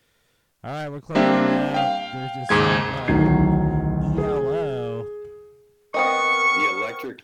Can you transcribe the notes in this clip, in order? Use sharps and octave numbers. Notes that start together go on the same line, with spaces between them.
G3 A#3 C4 D4 E5
F5 G5
D#2 G#2 G#3 G#6
D1 B1 D#3 F#3 G#6 C7
G#4
B3 C4 A#4 D#5 C#6